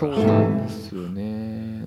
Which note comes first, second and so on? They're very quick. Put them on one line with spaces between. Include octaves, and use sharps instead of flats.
A3 G#2 C3 E3